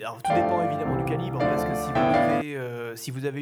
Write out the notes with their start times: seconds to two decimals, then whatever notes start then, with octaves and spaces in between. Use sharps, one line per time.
0.25 G5
0.30 G2 F3 A3 E4 D5 F5
0.85 C2 C3 E3 G3
1.40 D2 D3 F3 A3 D5 F5
1.95 A2 E3 B3 E5 G5
2.14 D5 F5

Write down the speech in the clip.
Alors, tout dépend évidemment du calibre, parce que si vous devez, euh, si vous avez